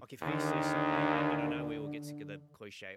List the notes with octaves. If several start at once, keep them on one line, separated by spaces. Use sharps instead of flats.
D#2 D3